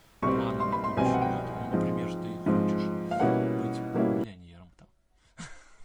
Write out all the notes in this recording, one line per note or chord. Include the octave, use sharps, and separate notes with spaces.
C2 B2 G3 C4 C#6
C6
B5
C6
C2 B2 G3 C4 G#5
G5
F#5
G5
G#2 F3 G#3 C4
G#2 F3 G#3 C4
F5
B2 G3 A#3 C#4 E4 F#5
B2 G3 A#3 C#4 E4